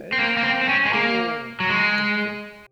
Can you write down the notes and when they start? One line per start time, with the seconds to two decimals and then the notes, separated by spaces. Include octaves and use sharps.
0.13 C4
0.18 A#3
0.37 A#3
0.43 C4
0.61 C4
0.69 C#4
0.85 G#3
0.93 A#3
1.60 F#3
1.69 G#3